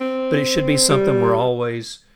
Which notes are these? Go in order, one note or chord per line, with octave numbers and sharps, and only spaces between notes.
C4
G3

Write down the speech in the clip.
but it should be something we're always